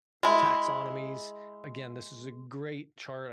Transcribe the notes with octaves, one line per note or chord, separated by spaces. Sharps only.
G#3 E4